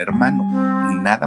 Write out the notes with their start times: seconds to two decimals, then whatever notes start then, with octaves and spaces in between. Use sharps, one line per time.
0.11 G3 G#5
0.49 C4